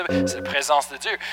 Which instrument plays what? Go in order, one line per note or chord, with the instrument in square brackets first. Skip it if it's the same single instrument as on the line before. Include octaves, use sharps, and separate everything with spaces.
[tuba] F#2 [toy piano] C5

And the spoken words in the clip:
c'est la présence de Dieu.